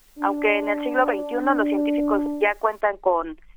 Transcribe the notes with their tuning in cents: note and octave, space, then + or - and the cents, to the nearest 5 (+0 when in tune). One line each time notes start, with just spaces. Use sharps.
D4 -5